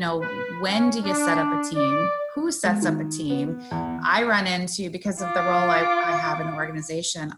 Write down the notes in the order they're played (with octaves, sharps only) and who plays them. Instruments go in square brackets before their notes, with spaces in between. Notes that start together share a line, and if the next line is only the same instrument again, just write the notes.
[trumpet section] B4
C#4
D4
D5
[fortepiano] G#3
D#3
B3
E2
[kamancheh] F4 D6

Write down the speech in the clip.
know when do you set up a team who sets up a team i run into because of the role i, I have in the organization